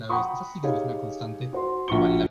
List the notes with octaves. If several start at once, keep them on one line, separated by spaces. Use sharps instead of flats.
F#5 G5 A#5 B5 C#6 D#6
D#4 G4 G#4 C#5 F5
F#4 C5 C6
A#1 F#4 C#6 C#7 G7